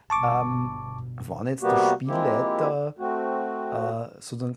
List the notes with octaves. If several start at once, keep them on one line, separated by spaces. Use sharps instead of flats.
G1 B2 A5 C#6 D6
C3 G3 A#3 B3 F#4 G4
F3 G#3 A#3 C4 E4 G4
A3 C4 F#4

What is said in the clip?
ähm, wenn jetzt der Spielleiter äh, sozusagen